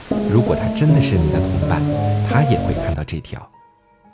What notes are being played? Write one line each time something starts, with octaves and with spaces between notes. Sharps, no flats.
G#3
A3
C#3
F#3
F#2
D3
G#2
A#3
F#1
E3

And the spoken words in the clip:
如果他真的是您的同伴，他也会看到这条。